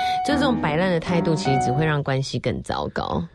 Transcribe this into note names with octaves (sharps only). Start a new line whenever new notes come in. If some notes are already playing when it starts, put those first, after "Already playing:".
Already playing: F#5
E2 D#3
G1
G2 F#3
B1 F#5